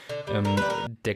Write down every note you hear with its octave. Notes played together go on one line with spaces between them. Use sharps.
D3
G3
D3 A#4
G3 B4
A#4